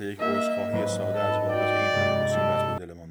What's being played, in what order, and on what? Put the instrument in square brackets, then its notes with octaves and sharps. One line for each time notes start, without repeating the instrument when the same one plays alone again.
[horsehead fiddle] A#3 E5 [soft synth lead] D#5
[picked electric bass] G#2 F#3 [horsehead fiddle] B4
[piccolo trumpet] A4
[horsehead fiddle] F#4 G5 [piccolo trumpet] D5
[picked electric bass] G2 C3 G#3
[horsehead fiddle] G3 [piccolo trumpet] A4